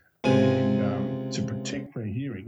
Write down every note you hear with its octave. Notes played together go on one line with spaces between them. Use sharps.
C#2 C3 G#5